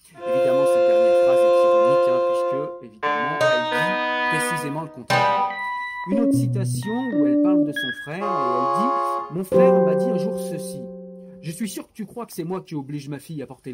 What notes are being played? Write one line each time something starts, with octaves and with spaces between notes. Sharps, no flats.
F4 C5
D3
D#4
B3
G3 G#3 B3
B5
C#4
B2
A#5
D4
G#6
F4 G#4 C#5
F#3 G4 B4 C5